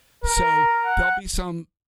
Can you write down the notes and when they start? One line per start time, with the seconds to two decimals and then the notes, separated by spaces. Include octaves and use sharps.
0.24 A#4
0.85 F#5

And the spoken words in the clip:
So there'll be some,